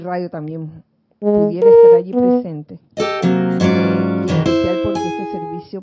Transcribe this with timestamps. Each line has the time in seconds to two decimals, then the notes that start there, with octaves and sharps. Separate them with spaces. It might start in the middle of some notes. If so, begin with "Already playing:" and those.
1.23 G#3
1.62 A#4
2.13 B3
2.97 G4 A4 D5 D#5
3.22 C3 F#3 A#3
3.60 G#2 F#3 C#4 F4 D5
4.28 E2 B2 D#3 E3
4.46 E4 C5
4.95 G#4 G#5